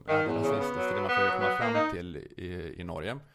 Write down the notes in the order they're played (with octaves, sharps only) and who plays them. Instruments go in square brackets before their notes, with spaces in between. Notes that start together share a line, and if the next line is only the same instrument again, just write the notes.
[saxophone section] D#3
E2
C#3
B3
F#3
B3
B3
F#3
B3
A#3
D#4